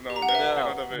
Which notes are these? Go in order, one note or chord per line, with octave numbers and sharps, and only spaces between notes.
G4
A#5
F#5
B4
E5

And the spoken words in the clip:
Não, né? Não, Não. tem nada a ver.